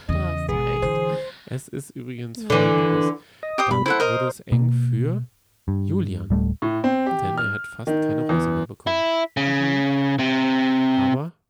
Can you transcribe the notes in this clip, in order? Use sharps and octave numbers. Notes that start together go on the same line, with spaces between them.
E2 C#3 D#5
G#1 B2 G#4
D3 E3 C5
D3 E3
D#5
G4 C5 D#6
B2 G3 B5
E4 A4 C5 F#5
A#4 D#5
B2 A#3
G2
D1 G3 A3
A2
C4
G4
F6
D#3
E2
E4
C#3
C3